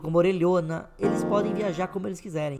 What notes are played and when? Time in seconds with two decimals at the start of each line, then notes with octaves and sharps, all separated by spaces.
1.03 F2 D#3 A#3